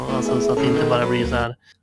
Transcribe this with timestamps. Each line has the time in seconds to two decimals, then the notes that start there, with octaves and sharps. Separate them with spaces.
0.08 A3 B3 E4
0.26 G#4 E5
0.57 A2 C#3 C#4 A4
0.74 B2 D#3 G#3
1.02 F#3 B4
1.19 D2 A#3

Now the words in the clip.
Och, alltså, så att det inte bara blir så här.